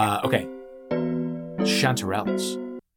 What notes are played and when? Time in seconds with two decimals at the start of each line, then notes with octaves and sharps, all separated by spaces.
0.23 C4 G4 C5
0.91 E3 B3 F#4 B4 D5
1.58 G3 B3 E4 A4 D5
2.25 G3 B3 F#4 C5